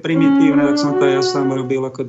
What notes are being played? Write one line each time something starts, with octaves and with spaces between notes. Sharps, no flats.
C#4
D4
F#4